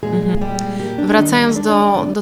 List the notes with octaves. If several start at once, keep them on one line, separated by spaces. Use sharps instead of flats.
A#2 G#3 G#4
F4
G3 G#3 G4
G3 A#3 G4
D4
D#3 G3 D#4
G#3 D4 D5
D#5
D4 D5
D3